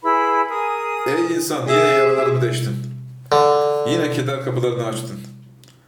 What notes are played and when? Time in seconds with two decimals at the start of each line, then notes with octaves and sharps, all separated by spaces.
0.03 E4 G#4 B4 B5
0.48 G#4 A#4 G#5 D#6
1.67 G#4 E5
3.32 D3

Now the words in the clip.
Ey insan yine yaralarımı deştin. Yine keder kapılarını açtın.